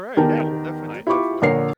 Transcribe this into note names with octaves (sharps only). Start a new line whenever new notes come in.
E2 D#3 G4 A#4 G5 A5
E4 F4 G4 B5 C#6 D6
A#1 D3 A#4 C#5 C7